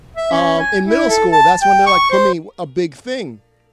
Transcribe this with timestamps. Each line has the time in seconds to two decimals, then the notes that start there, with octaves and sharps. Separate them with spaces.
0.17 E5
0.31 C#4
0.59 G#5
0.83 E4
1.09 A4
1.32 A5
1.62 G5
1.87 C#6
2.11 C5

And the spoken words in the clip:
um, in middle school, that's when they're like for me a big thing,